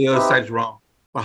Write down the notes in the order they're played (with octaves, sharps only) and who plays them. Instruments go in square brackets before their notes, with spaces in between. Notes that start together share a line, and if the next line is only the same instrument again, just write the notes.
[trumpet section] C4 D#4 G4 B4 E5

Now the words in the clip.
the other side's wrong. But